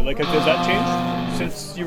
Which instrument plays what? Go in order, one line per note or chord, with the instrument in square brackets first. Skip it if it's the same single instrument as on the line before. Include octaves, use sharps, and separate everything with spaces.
[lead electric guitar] F2 B2 [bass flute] F3